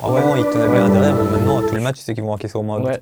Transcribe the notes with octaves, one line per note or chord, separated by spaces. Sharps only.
D4
B4
D4
D4 D5
D4
B4
G3
G2 A4
E4
G2
G2 A4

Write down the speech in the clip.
Avant, Ouais, ils tenaient ouais. bien derrière, mais maintenant, tous les matchs, tu sais qu'ils vont encaisser au moins un